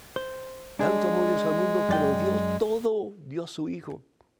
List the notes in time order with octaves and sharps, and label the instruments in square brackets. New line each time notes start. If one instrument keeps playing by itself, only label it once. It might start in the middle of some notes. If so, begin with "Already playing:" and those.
[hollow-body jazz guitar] C5
[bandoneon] G#3 [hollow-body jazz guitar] D4 G#4
[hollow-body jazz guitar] F#2 D5 G5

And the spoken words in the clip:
Tanto amó Dios al mundo que lo dio todo, dio a su Hijo,